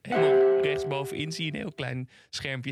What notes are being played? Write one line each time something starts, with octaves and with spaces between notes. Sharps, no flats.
G4 C5 E5 F#5